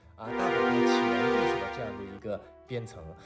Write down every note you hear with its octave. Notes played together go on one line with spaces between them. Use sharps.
B3 F4 G4 A#4